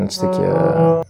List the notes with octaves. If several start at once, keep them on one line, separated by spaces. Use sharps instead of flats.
F#3
E3
E3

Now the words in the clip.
het stukje uh,